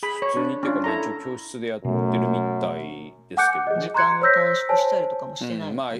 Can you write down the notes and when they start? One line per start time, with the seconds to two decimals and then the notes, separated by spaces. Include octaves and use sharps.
0.03 G#4 B5
0.22 C#5
0.37 D4
0.63 C#4 D4 F4
0.84 E4 A4 A#5
1.85 F#2 B2 A3
3.37 F#5 G#5 D6 F#6 G6 C#7
3.67 G#4 D#5
3.94 A#5 C6 F#6 G#6 C#7
4.22 C5 C#5 E6 G6 A#6 B6
4.69 C5 C#5 G#5 A5